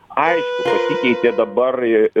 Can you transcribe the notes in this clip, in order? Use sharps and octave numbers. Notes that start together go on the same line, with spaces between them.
B4
F4 A#4 C5